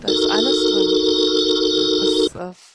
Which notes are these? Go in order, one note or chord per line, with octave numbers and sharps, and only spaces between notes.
D#4 F#4 A4 A#4